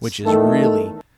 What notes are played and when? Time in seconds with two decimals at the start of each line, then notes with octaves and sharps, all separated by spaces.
0.24 E2 D#3 A3 A4
0.59 A4